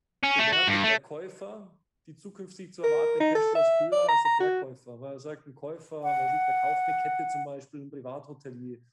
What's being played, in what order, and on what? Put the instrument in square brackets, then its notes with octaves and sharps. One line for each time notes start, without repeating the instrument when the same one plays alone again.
[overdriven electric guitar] C#4
A3
F#4
G2
A3
[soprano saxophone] A#4
D#4
A4
E5
D5
A#5
A#5
F#4
[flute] F#5